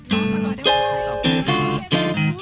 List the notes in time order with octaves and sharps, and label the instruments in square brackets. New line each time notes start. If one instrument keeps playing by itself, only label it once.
[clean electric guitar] G2 A3
G#4 C5 D5 G#5
D3 E3 C4 D4
C#2 D3 F4 F#4
D3 F3 B3 D#4 F4
G#2 D#3